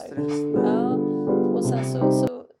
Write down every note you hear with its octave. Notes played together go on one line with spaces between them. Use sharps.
D3
G3 B3 F4 G#4
D3
G3 B3 F4 G#4
C3
G3 C4 D#4 G4